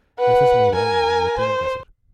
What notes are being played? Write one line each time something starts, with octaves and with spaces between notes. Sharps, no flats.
B4 F#5
A#4 G#5
C5